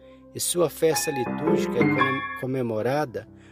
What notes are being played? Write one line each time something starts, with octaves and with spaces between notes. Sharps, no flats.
G#5 A6 D#7
C2
F3 G3 G#3 A4
G#2 D3 C7
C#6 G#6 A6 D7